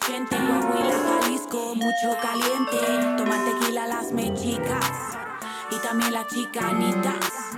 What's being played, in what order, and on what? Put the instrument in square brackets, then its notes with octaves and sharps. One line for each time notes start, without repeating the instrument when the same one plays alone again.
[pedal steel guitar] C4 A5 [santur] F#4
[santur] C#4 A#4 [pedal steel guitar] F4
[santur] G3 C4 C6 [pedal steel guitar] D4 G#4 A4
[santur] E4 C#5
[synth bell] F5
D6
C#6
D5
B3
G4
[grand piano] B3 D4 E4 F#4 G4
C#3 G3 F#4 G#4 A#4
F1 F#2 A#3 G4 C5 F#7
D3 E3 A#3 C4 F4 B4
G1 C3 A#4 A5 A#5 B6
G#5 A5 B5 C#6 D#6 E6
[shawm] D5
[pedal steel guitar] F#3 G3 [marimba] F4 A5 E6 [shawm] G#4
[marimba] F#4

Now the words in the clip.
gente. Coahuila, Jalisco, mucho caliente. Toman tequila las mechicas. Y también las chicanitas.